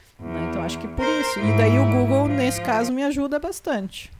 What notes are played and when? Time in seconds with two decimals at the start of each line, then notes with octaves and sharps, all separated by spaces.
0.22 E2
0.98 A#4 C5
1.39 G#2 E4
2.25 F3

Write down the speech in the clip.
Né? Então acho que por isso. E daí o Google, nesse caso, me ajuda bastante.